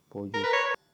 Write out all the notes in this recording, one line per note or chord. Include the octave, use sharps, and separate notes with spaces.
A#4
B4
C#5